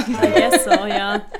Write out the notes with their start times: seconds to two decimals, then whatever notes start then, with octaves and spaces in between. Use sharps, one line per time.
0.13 A3
0.19 E4
0.24 D#5
0.29 D#4
0.34 C5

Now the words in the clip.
I guess so, ja.